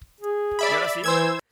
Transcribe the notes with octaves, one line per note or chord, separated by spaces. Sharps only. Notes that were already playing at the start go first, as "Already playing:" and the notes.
G#4
D5 E5 B5
E3 C5 E6 G#6